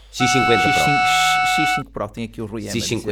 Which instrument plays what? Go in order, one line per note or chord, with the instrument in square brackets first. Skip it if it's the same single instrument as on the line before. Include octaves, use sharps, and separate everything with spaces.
[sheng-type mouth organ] F#5 E6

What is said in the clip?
X50 Pro. X5, X5 Pro, tem aqui o Rui Ema a X50, dizer.